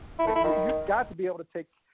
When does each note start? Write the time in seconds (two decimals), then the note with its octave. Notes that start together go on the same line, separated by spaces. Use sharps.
0.19 E4
0.27 A3
0.36 E4
0.44 D#3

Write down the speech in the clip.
Like you, you've got to be able to take